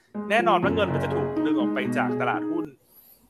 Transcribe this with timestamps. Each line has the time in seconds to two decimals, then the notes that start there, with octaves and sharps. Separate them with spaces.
0.14 G#3
0.39 F3
0.63 F#2
0.88 F#1
1.11 G#4
1.36 D#4
1.60 G#3
1.85 B2
2.09 G#4
2.33 D#4